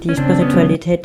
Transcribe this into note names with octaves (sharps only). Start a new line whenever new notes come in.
C#4
C#3 C4 D4
B3 C#4
F#3